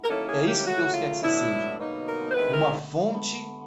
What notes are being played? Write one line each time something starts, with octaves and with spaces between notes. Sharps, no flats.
A#4
D#3 F#3 A#3 C#4 E4 A4
G#4
G4
C#3 F#3 A3 F#4
F4
A2 F#3 B3 D4 E4
B2 F#3 A#3 D#4
A#4
C5
D#3 G#3 C4 E4 B4
A#4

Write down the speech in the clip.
É isso que Deus quer que você seja uma fonte